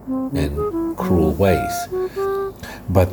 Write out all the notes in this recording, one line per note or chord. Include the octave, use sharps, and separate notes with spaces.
C4
C#3
G#4
E4
F#3
F5
F#4
G4